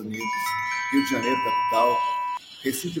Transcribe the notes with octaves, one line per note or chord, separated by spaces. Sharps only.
C#7
B5 D7
A6
E6 B6
C#7
G6 D7
G6 F#7
D7
B5 E7
B5
B5 E7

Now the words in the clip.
Unidos, Rio de Janeiro, capital, Recife,